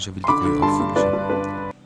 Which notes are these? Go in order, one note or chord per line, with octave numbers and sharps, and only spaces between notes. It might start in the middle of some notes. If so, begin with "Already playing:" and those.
C6
D3 B5 D6
D3
G2 A5 C6
G2
G2 B4 D5
G2
G2 B4